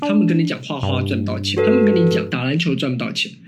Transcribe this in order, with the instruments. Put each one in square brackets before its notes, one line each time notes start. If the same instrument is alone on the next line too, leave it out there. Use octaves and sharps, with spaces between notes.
[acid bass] D4
G2
[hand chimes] F#4 A4 B4